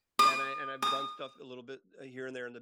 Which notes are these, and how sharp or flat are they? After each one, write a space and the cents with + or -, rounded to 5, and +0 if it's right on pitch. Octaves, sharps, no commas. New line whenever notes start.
D#6 -45
D#6 -25